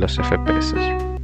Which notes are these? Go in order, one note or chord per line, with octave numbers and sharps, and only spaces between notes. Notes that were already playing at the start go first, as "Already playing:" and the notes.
B3
D#4
F#4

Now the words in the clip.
los FPS.